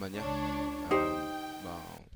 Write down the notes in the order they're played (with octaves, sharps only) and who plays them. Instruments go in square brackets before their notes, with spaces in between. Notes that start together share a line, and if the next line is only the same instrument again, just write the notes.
[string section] C#2 D4 C#5
[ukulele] D#4 G4 C5 [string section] G5